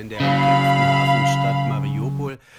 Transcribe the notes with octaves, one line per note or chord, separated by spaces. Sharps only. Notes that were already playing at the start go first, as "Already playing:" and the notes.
C#3 F#3 F5 B5